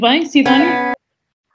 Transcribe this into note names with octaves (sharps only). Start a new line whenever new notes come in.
B3 C#4